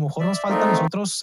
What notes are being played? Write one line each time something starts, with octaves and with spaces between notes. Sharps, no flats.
D5 E5
A3 C4 D#4 F4 A#4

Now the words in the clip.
mejor nos falta a nosotros